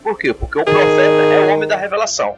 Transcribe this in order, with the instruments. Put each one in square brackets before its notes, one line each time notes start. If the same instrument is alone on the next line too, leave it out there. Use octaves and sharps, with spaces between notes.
[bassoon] D#3 [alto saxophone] G#4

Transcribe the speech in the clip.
Por quê? Porque o profeta é o homem da revelação.